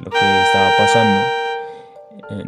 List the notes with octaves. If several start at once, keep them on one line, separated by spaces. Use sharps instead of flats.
A#4 G5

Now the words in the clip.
lo que estaba pasando, eh,